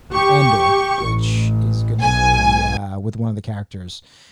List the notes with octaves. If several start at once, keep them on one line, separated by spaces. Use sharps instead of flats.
G4 C#6
A1
B1 G#5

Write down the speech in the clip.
Uh, Andor, which is going to be uh, with one of the characters.